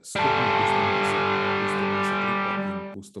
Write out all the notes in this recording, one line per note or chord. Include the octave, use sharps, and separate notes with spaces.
G3 A4